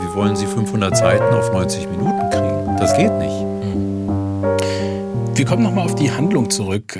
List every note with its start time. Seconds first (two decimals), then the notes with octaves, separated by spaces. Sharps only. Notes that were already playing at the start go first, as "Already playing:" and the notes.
Already playing: G#4
0.21 G3
0.56 G3
0.92 A#2 E5
1.02 C#5
1.12 C5
1.20 A#4 C#5
1.27 A#2
1.63 G3
1.98 G3
2.06 G5
2.19 F5
2.32 G2 C5 E5
2.67 G2 G5
2.75 F5
2.83 E5
2.89 C#5 F5
3.03 G3 C5 E5
3.38 G3
3.74 G2
4.08 G2
4.43 G3 A#4 C#5
4.79 G3
5.14 A#2
5.49 A#2
5.85 G3
6.20 G3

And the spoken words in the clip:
Wie wollen Sie 500 Seiten auf 90 Minuten kriegen? Das geht nicht. Hm. Wir kommen nochmal auf die Handlung zurück.